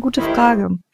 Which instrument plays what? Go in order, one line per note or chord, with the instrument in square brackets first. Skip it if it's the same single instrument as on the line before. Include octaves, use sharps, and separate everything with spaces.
[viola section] D#3 A3 D#4 G4 C5 [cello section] E4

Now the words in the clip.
gute Frage.